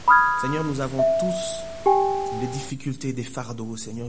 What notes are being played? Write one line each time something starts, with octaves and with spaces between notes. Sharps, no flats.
B5 D#6 F6 G#6
E5
G4 G5 G#5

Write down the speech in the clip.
Seigneur, nous avons tous des difficultés, des fardeaux, Seigneur.